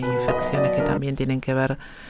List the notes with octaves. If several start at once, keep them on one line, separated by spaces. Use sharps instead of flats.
B2 B4
D#5
F#3
D5
D3 A#4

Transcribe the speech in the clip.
infecciones que también tienen que ver